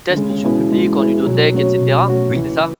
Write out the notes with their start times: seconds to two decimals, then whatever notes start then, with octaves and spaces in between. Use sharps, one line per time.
0.09 D3
0.17 C#3 G#3
0.30 C#3
0.44 B2 C#4 E4 G#4 B4
0.58 E3
0.72 G#3
0.98 C#4 E4 G#4 B4
1.26 B2 F#3
1.54 A3 C#4 F#4 C#5
1.81 B2
2.08 A3 C#4 F#4 C#5
2.35 C#2 E3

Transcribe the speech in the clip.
tests sur public, en ludothèque, etc. Oui. C'est ça?